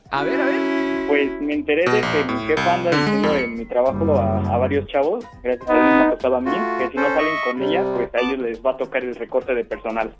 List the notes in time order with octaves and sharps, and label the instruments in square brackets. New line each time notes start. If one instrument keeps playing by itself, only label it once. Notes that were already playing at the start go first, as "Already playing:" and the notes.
[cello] C#4 E4 [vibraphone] F#4
[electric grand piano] B2
A#1
A2
C2
D3
G#3
F2
C#7
[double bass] F#1 G3
[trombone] B3 [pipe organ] D#4
[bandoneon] A3 F4 F#4
C#4 A4 C5
D#5 E5 C#6
C3 G3
B3 A5 D6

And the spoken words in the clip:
A ver, a ver. Pues me enteré de que mi jefa anda diciendo en mi trabajo a, a varios chavos, gracias a Dios me ha tocado a mí, que si no salen con ella, pues a ellos les va a tocar el recorte de personal.